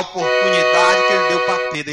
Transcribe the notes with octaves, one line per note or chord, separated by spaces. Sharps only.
F#4 B4 D#5 F#5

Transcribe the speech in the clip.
oportunidade que ele deu para Pedro,